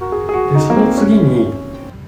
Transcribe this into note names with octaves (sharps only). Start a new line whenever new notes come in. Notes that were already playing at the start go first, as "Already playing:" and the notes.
Already playing: F#4 A#4
G#4
G#4
F#4
D#4
A#3
C4
C#4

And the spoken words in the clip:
でその次に